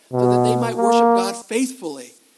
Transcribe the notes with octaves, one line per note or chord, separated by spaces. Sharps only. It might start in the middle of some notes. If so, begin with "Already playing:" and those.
B2
A#3